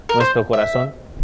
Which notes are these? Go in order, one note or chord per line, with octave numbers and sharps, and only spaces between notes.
A#4
C5
E5